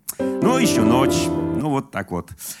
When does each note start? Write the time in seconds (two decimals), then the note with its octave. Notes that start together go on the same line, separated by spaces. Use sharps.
0.20 G3 C4
0.42 E4
0.49 E3
0.63 D4
0.75 F2 E4
0.86 D4
1.01 F4
1.08 E3 E4
1.38 E3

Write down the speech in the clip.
но еще ночь. Ну, вот так вот.